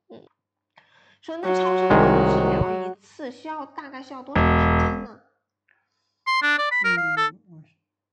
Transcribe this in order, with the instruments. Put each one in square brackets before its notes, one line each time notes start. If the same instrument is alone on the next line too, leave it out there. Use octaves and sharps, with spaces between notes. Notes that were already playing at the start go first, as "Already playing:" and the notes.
[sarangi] F#3
[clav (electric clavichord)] C2 D#3 G#3
[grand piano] E1
[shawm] C6
D4
D5
B5
A#4
F5
A4